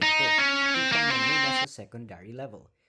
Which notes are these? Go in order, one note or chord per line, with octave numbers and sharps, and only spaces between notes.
D#4
C#4
C4
A#3
C4